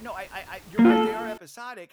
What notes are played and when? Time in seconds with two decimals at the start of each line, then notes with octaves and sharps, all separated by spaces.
0.79 A#3
0.85 F4
0.90 A4